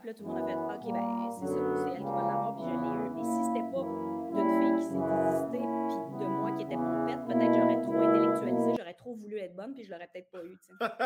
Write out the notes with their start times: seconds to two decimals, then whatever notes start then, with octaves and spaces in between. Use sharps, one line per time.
0.21 F#2 E3 B3
0.79 A#2 G3 A#3
1.37 F#2 D3 F#3 B3
1.97 C#2 C#3 G3 A#3
2.55 E2 C#3 E3
3.14 A#2 A#3 C#4 E4
3.72 F#2 E3 A#3 E4
4.30 A#2 G3 C#4 E4
4.89 F#2 C#3 E3
5.48 A#2 A#3 C#4 E4
6.06 C#3 G3 B3 E4
6.65 E2 C#3 E3
7.24 B2 A#3 E4
7.83 C#2 B2 A#3 E4
8.41 B2 A#3 E4